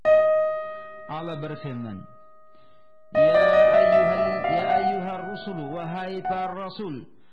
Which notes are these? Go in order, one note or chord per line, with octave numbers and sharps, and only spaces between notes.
D#5
D#5
D5
D#5
E5
E5
E5
F5
F5
F#5
F#5